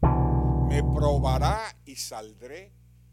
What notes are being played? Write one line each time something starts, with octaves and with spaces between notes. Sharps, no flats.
C2 B2 D3 E3